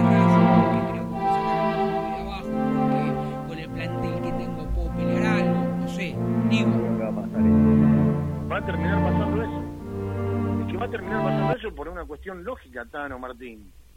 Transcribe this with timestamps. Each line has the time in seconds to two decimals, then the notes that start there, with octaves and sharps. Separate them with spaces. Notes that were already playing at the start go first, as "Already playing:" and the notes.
Already playing: A2 F3 A#3 E4 G4
1.15 E3 A3 E4 G4
2.38 D3 A3 C4 G4
3.62 A#2 F3 C4
4.86 A#2 F3 C4
6.10 A#2 F3 A3
7.33 F2 D3 A3
8.57 F2 D3 F3 A#3 D4
9.81 G2 D3 G3 A#3
11.05 D3 A3 E4 G4